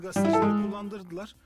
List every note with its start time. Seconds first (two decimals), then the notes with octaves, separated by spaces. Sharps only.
0.16 G3
0.25 E4
0.33 A4
0.42 G#3